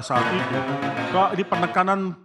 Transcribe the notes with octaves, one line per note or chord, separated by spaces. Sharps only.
A2
A#2
B2
C3
C#3
A2
A#2
A2